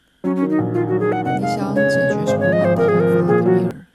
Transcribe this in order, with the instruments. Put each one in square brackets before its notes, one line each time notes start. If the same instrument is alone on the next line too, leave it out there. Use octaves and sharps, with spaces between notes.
[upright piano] F#3 [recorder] C#4
[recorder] C#4
[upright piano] D#3
[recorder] D#4
[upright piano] A#1
[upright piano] D#3 [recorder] F4
[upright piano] F#3 [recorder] F#4
[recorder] G#4
[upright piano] D#3 [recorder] F#5
[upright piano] F1 [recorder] F#5
[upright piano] G#3 [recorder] F5
[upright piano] C#3
[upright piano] C#3 [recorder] C#5
[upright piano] F1
G#3
[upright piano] G#1 [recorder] C5
[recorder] C#5
[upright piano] F3
[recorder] D#5
[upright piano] G#1 [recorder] C5
[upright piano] G#1 [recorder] A#4
[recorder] G#4
[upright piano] F3
[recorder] A#4
[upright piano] F3
[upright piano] A#2 [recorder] G#4
[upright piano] F#3 [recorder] F#4